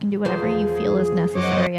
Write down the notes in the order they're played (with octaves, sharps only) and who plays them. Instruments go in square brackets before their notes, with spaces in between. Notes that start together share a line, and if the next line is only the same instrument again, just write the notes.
[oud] E2 F3 C5 [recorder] G#4
[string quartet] F#2 C#5 D6 [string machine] C5 D#5 F#5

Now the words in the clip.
can do whatever you feel is necessary.